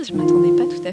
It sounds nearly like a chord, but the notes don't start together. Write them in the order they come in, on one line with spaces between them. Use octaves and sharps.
F3 D#3 F4